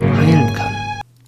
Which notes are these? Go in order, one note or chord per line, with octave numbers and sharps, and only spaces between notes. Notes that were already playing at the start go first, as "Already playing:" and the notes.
Already playing: G#1 F#2 C#3 A#3
G#5